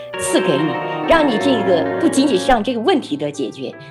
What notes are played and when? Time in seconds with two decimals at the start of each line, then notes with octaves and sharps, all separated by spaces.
0.14 F#3 A#4 C#5
0.37 A4 C5
0.43 F3
0.59 F#4 A#4
0.74 D#3 A4
0.81 F#4 A#4
1.03 F2 A4
1.13 F#4
1.22 F#2 F4 A4
1.40 F#2
1.48 F2 C#4 F4
1.70 F#2
1.86 D#4
1.93 F2 A#3 C#4